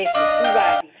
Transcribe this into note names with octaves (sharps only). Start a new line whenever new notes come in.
F5
D4 D#5
G4 F5
G5
F5